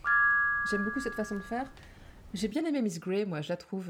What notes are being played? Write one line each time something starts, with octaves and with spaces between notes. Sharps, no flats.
D6 F6 G#6 A6